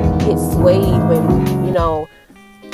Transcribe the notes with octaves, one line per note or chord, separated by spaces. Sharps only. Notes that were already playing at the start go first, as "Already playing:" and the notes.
Already playing: E1 E2 D#3 G#3 B3
E1 E2 D#3 G#3 B3
A1 G#2 E3
A1 G#2 E3
C#2 C#3 F#3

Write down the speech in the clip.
get swayed when, you know,